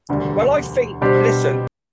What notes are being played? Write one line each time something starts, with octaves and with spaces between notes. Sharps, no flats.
E1 D2 D3 G3
B2 G3 D4 G4 C5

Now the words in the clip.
well, I think, listen,